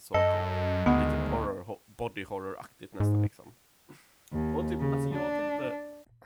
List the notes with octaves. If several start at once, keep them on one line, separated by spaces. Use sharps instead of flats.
F#2 A4 D#5
D2 D#3 G#3 B3 F#5
G#2
D#2
C#3
D4